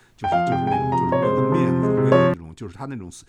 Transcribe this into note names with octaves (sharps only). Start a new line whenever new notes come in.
G5
F3 F5
C3
G5
G#3
G5
G#5
C3
F3 A#5
C3
C#5
G#3 C5
C3
F3
C3
G#3
C3
F3 C#5